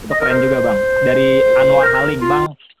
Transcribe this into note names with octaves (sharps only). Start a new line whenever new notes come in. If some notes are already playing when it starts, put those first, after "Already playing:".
D#5
A#4
C5
A#4
F4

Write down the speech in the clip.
Itu keren juga Bang. Dari Anwar Haling. Bang,